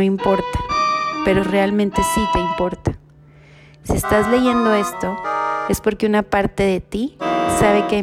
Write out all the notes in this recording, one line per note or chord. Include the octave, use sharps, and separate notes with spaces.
B4
D#5 D6
D#4
E5 B5
G#3 G4 E5 F#5
B3 F4 D#6
F#3 E5
D#4 G#4 A#4 D5
E2 F#3 A#3 D#4 E4